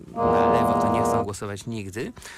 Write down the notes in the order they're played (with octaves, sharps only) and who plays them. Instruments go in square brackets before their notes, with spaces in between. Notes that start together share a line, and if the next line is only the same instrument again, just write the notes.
[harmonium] E2 A#2 G#3 A#3